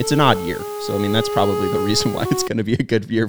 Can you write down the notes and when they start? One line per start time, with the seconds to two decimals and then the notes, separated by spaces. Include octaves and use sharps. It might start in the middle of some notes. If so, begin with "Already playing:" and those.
Already playing: A4
0.59 G#4
2.20 E4
2.25 F#4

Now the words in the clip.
It's an odd year. So, I mean, that's probably the reason why it's going to be a good year